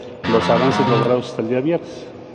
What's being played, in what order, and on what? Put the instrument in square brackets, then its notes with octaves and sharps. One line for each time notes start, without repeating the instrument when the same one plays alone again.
[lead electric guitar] F2
F2
F2
G#2
C3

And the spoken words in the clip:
los avances logrados hasta el día viernes.